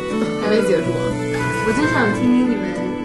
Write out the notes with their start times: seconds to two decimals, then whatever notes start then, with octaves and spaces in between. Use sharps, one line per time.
0.68 F#3
0.84 B2
1.19 A4
1.39 E1 C2 G#4 B4
1.82 A#2 A#4 C5 C#7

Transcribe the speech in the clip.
还没结束啊。我就想听听你们